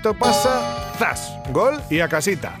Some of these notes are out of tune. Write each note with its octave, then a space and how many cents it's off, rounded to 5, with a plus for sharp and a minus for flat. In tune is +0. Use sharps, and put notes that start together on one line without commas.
A#3 +35 G#4 +0 D5 +0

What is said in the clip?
esto pasa, ¡zas! Gol y a casita.